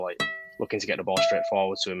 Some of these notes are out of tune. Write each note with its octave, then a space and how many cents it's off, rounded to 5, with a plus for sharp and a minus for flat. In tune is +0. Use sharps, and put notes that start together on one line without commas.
E5 -25
E5 +25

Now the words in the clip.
like looking to get the ball straight forward to him.